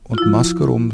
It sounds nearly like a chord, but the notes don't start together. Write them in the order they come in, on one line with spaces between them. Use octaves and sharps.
F4 E4 F3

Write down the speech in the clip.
ontmasker hom